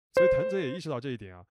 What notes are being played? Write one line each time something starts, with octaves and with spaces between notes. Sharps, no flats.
C5